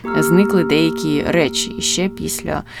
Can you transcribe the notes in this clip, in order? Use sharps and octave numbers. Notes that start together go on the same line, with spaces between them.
A#3 G4 A#5 E6 F6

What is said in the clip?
зникли деякі речі ще після